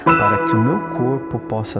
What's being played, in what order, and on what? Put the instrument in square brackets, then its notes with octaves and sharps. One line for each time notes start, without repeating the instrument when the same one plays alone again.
[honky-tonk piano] E3 B4 B5 E6 E7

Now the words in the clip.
para que o meu corpo possa